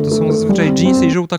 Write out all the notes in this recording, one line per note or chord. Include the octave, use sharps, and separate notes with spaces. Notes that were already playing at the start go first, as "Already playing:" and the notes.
Already playing: D3 A3
A3
A3
G3
C4
C4